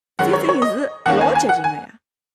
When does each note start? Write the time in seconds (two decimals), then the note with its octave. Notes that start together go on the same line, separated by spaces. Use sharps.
0.19 F#2 D#3 G#3 C#4 F#5
0.33 C#5
0.49 C#5
0.62 D#5
1.06 D#2 D#3 A#3 C#4 F#5
1.21 G#5
1.35 G#5
1.49 F#5
1.64 G#5